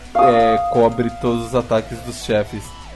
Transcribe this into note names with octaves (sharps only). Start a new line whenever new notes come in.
F5 D#6